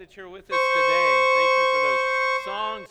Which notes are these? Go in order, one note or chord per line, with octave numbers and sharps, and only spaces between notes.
C5 C#6